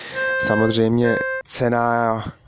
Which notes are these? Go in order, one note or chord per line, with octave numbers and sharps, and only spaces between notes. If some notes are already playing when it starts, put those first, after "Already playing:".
C5
C5